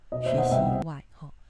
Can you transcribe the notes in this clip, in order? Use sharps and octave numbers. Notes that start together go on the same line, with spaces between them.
B2 D#5
C5 E5
B3
D#5 F#5
C2 E5 G5